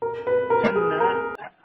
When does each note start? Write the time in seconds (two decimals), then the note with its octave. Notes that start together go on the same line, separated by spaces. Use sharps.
0.02 A#4
0.27 B4
0.50 A#4
0.76 G#4
1.00 A#4